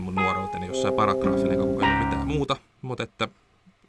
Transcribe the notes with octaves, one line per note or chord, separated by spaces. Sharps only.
G#4
C3
A1 G3 C#4
C#2 G#2 C#4 G4 A#5